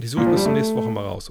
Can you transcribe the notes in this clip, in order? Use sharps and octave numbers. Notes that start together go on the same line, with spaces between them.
A#2
F3
G3
A3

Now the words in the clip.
Die suche ich bis zur nächsten Woche mal raus.